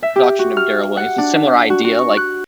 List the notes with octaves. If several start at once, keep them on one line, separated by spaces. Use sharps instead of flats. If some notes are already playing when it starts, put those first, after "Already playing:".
E5
G4
F#4
F6
F#5
D4
F#4
F#4
C#6
F#6